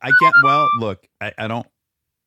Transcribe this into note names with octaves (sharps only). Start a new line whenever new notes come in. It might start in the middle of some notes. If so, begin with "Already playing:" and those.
F#6
C6
F6
D6